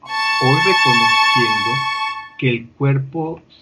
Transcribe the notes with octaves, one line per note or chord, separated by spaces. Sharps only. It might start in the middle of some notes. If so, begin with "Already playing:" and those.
A5 C#6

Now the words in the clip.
hoy reconociendo que el cuerpo